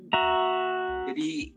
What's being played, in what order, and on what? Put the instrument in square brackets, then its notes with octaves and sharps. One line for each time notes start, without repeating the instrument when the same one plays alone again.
[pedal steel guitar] F#4 E5 A#5